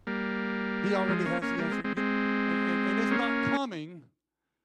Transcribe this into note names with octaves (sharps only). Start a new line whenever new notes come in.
G3 A#3
F3 G#3
A#3 C#4
A#3 C#4
G3 A#3
G#3 C4
G#3 C4
G#3 C4
A#3 C#4